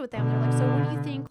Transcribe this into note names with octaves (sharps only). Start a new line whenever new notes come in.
B2 D3